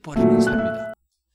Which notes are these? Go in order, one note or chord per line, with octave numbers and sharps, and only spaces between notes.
A#2 F#3 A3
A3 F#6
E5